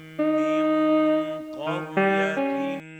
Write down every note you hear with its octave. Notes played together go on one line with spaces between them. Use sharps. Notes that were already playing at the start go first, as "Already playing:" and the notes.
D#4
D#3
G3
C#4